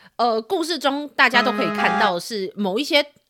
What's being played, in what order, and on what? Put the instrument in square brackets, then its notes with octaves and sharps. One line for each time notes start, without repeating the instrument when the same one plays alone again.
[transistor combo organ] G#3 [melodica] E5 D#6
[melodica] E5
G4 F5 G#5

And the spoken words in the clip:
呃，故事中大家都可以看到，是某一些